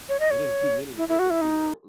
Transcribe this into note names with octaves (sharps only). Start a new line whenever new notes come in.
C#5
D#5
C#5
E4
E4
F#4
E4
D#4